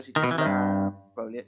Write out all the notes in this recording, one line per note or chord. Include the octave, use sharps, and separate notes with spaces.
D#3
B2
E3
D#3
G2